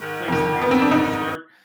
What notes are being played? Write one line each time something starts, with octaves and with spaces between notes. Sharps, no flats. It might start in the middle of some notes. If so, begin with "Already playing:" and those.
Already playing: G#2 D#3
F2 D#3
B3
C4
D4
G#2 D#3 D#4